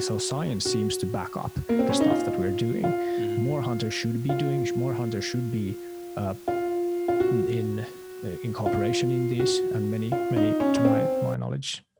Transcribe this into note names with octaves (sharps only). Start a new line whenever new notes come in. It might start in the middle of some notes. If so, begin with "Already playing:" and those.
Already playing: F#4
F#4
A#3
C4
C#4
D#4
F4
F4
F4
F4
F4
F#4
F4
F#4
F4
D#4
C#4
C#4
C4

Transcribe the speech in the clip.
So science seems to back up the stuff that we're doing. Mm-hmm. More hunters should be doing. More hunters should be uh, in uh, in cooperation in this, and many many to my my knowledge